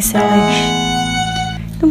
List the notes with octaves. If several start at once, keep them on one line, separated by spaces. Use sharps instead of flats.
G#3 E4 F#5